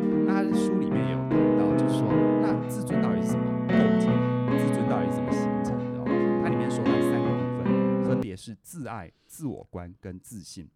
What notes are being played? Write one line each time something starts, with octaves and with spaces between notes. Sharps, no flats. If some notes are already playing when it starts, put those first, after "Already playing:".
Already playing: D#3 G3 A#3
D#3
G3 A#3
C3
D#3 G#3 B3
C3
D#3 G#3 B3
B2
F#3 A3
B2
F#3 A3
B2
G#3 C#4
B2
G#3 C#4
B2
G#3 C#4 F4
B2
G#3 C#4 F4
B2
G3 C4
B2